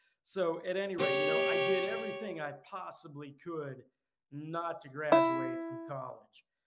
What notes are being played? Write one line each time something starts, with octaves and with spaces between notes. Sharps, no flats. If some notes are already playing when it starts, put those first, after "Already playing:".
G4 C#5
E4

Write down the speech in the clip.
so at any rate, you know, I did everything I possibly could not to graduate from college.